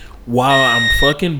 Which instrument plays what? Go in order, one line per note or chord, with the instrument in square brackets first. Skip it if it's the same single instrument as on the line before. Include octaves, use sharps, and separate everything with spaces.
[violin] A#6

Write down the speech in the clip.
while I'm fucking.